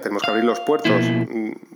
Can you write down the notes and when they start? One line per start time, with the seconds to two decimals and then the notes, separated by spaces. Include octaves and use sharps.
0.24 F5
0.85 B2 F3 A#3 E4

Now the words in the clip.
tenemos que abrir los puertos